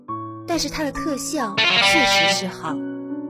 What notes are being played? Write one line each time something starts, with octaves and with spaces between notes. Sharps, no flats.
A3
F4
F#3
A#3
G3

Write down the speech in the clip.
但是它的特效确实是好。